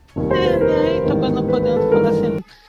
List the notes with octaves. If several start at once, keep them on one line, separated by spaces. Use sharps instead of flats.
F1 D#2 D#3 G3
C5
B4
A#4
A1 G#2 D#3 G3 B3
B4
B4
A4
A1 G2 D#3 G#3 A#4